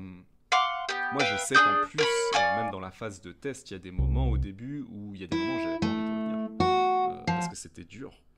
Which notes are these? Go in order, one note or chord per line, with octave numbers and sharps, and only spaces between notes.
F5 F#5 C6 D6
B3 G4
B4 E5 F5 G5
D4 G#4 D#6 G6
A#4 C#5 B5
D5 F5 G#5 C#6
C2
E4
A3
F#4
F3